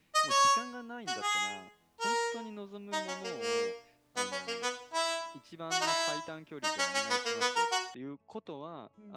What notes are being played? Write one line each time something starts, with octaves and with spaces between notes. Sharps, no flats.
D#5
C#5
F#4
G#4
A#4
D#4
C#4
A#3
A#3
B3
C#4
A#3
B3
E4
F#4
D#4
E4
D#4
C#4
C#4
B3
A#3
B3
A#4
F#4